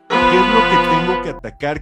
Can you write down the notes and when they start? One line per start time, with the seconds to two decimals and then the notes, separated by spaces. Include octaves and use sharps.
0.12 F3 B3 B4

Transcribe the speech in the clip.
¿qué es lo que tengo que atacar?